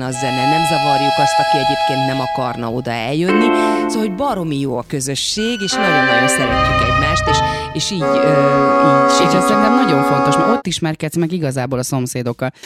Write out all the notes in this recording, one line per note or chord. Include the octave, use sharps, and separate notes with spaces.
E5 G#5
A3 D4 F4 F#4 A4 C5
F#6
C4 G4 D5
F#1 B1 D#5
D#2 C3 A4
B3 C#4 G#4 C#5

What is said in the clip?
a zene, nem zavarjuk azt, aki egyébként nem akarna oda eljönni. Szóval, hogy baromi jó a közösség, és nagyon-nagyon szeretjük egymást, és, és így, ö, így És segítjük. ez szerintem nagyon fontos, mert ott ismerkedsz meg igazából a szomszédokkal.